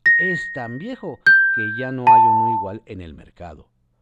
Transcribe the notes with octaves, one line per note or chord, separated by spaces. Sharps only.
A#6
G6
A5